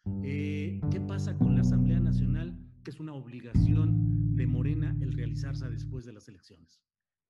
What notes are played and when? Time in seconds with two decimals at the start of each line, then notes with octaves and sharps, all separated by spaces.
0.06 G2
0.83 G2 D3
1.41 F1 B2 F#3 B3
3.55 A1 D3